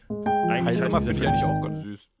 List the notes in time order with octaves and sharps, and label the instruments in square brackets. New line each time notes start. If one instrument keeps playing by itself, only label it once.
[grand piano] G#3
G#3 G5
F3
F3
G#3
C#2
C#2
G#1 G5
D#3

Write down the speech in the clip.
eigentlich heißt Sommer dieser finde ich eigentlich auch ganz süß.